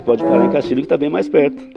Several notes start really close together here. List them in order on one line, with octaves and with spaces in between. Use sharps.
E3 C#3 G3 F#2